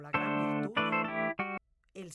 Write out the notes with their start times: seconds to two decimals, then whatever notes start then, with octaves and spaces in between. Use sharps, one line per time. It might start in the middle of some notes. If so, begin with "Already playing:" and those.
0.14 D3 A3 D4 A4 C5
0.77 E3 A3 D4 B4 D5
0.92 A4 C5
1.04 A4
1.08 E4 G4
1.39 G3 F#4